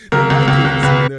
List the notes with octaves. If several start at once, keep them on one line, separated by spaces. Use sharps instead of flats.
C#2 A#4
C#2
C#2
C#2
C#2 B4